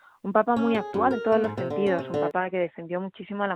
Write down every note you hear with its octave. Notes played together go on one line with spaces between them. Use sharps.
C#4
G#4
F#2
A#4
A#3
G#2
C3
D3
C#4
C3
D3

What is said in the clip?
un papa muy actual en todos los sentidos, un papa que defendió muchísimo a la